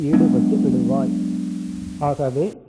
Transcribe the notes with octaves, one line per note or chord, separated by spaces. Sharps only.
F#3 G#3 B3 D4